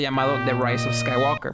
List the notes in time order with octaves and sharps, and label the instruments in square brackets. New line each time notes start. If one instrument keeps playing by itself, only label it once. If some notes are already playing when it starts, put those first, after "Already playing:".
[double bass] A#2 [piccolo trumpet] G4
[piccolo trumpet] D#5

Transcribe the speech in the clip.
llamado The Rise of Skywalker.